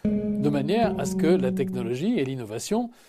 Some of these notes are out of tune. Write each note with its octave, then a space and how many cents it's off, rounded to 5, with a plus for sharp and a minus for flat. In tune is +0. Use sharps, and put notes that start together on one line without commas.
G#3 +5
F#3 +20